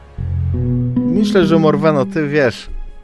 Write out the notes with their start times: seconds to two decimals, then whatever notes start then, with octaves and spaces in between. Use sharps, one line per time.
0.18 F1
0.54 B2
0.96 B3
1.16 G#3
1.42 G3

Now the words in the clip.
Myślę, że Morweno, ty wiesz,